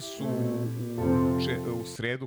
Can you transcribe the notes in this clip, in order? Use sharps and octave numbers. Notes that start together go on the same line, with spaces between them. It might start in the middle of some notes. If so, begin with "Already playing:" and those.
Already playing: E4 G4
A#2 A3 C4
F2 C3 F3 C4 F4 A4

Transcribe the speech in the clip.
su u, če, u sredu